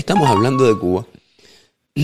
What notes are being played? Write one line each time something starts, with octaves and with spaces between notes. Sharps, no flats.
G#5
A#5
C#6